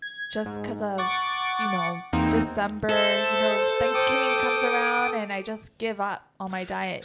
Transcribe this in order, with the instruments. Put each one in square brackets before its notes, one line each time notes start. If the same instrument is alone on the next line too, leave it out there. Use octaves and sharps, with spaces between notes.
[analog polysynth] G#6
G#2
F#5 C#6 D6 A6
E2 A#3 C4 D#4
[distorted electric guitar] A4 [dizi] C5 [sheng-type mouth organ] E5
[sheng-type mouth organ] G5 D6 D#6